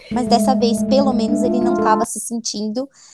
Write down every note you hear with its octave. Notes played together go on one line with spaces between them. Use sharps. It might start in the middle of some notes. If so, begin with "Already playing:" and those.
A3
G#3
G#3
A3
A3
G#3
A3
A3
D4
F4
F4
A4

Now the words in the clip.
Mas dessa vez, pelo menos, ele não estava se sentindo